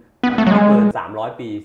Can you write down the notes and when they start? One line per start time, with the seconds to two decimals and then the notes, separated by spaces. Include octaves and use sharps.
0.23 B3
0.38 A3
0.47 F#3
0.51 G#3